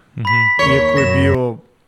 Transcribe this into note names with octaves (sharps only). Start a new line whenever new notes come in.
B5 B6
D#2 D#3 C#5 C#6
F#2 A#6 E7